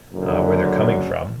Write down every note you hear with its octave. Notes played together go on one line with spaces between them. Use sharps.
F#1 F#2 D3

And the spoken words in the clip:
uh, where they're coming from.